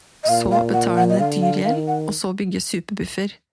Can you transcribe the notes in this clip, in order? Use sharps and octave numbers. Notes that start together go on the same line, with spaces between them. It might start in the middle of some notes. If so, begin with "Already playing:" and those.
D#5
A#2 F5
F5
F#5
F#5
D#5
D3 F5
F5
D#3 F5
F#5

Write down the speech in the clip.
så betale ned dyr gjeld, og så bygge superbuffer,